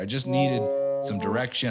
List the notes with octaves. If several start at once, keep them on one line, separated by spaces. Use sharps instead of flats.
F#3
C#3
A3